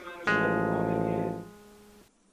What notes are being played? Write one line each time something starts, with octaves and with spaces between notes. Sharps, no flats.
A1 F3 G#3